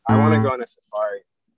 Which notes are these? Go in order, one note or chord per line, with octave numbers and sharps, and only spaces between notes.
A2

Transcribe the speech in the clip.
I want to go on a safari.